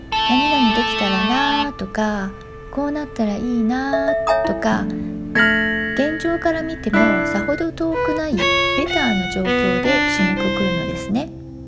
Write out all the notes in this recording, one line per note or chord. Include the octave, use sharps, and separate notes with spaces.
A3 A4
E5
E5
C#5 E5 G#5 A#5 D#6
E4
A3 F6 G#6 A#6 F#7
D4 E4 F#6 C7
B4
C#5
F#5
B3
D4
C5